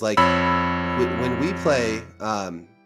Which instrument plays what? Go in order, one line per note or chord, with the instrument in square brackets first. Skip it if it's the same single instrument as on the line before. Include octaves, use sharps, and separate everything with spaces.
[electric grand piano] F2 C#5 B5 E6